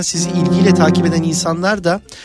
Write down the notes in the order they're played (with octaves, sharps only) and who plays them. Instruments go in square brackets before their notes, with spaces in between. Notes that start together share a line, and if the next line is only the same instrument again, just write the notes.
[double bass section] G2 F3 F#3 C4